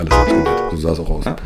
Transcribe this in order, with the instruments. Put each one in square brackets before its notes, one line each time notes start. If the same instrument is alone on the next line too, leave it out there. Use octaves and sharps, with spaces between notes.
[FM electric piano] B1 [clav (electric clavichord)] D#4 F4 G#4 [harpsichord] B4
[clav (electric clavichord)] E3 F#3 [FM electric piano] A3 C4 E4
[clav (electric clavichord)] A#2 F#4 [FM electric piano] G#4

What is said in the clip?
Alles selbst genäht. So sah es auch aus.